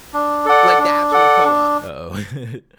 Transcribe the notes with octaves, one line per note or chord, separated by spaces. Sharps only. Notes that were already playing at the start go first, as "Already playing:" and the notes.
D4
A4 D5 F#5
D4
A4 D5 F#5
D4